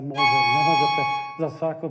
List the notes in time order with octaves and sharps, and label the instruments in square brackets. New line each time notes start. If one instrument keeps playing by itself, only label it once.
[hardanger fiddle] G#5 C#6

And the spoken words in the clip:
može, ne možete za svaku